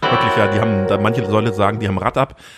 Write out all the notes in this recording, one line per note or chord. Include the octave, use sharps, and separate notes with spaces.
F#3 C4 E4 F#4 A#4 D5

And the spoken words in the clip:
Wirklich, ja, die haben, da manche Leute sagen, die haben Rad ab,